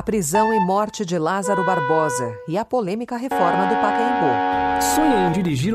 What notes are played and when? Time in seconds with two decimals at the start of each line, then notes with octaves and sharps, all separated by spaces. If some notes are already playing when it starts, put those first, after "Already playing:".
0.35 A5
1.45 B4
3.31 C#4 A#4 F#5 G#5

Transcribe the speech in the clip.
prisão e morte de Lázaro Barbosa e a polêmica reforma do Pacaembu. Sonha em dirigir